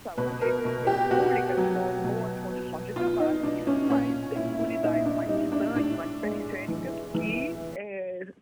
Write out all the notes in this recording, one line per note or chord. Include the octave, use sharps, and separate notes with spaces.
B2 B4
A#4
B2
G4
B2 F#4
F#3
B2
B3
B3 F4
D#4
B2 D4
C#4
A#2 C#4
A#2 E4
E4
A#2 D#4
D4
G3 D#4
D4
A2 D4
G#3
E3
E3